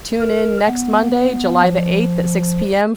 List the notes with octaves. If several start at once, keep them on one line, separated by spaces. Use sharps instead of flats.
A#4
B3
F3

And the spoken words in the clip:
Tune in next Monday, July the 8th at 6 p.m.